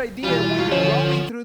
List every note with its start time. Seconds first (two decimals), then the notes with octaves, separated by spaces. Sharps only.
0.24 B2 E3 G3 F4
0.58 D2
0.72 D3 F3 C#4